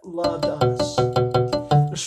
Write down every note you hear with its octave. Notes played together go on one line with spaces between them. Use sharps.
D4
D4
B2
D4
B2
B2
B2
D4
D3